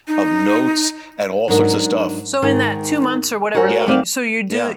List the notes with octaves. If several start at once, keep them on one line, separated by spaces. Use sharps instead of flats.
D#4
G#2 F#3 D4 A#4 D#5
G#2 D#3 G#4
F#4 A#4 C5 C#5 F#5 G#5
D#2 D3 A3 C4 D5 F5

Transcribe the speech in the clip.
of notes and all sorts of stuff. So in that two months or whatever Yeah. leading, so you do Yeah.